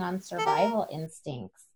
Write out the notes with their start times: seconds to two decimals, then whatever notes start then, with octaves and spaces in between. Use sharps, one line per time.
0.38 A4
0.46 G4 A#4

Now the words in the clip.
on survival instincts